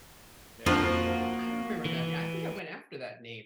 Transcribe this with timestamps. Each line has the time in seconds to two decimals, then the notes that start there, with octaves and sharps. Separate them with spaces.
0.66 F2 F3 A#3 D4 F4 F#4
1.85 E3